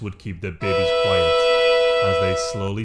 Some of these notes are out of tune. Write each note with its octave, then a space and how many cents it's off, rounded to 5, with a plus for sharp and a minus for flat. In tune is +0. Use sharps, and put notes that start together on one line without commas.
B4 -5 E5 +0